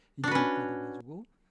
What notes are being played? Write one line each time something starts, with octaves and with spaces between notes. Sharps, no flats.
C#4 D4 F#4 B4